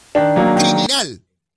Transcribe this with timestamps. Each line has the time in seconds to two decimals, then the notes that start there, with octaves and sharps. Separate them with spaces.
0.15 D#3 D4
0.36 F#3 A#3 D4
0.56 D#3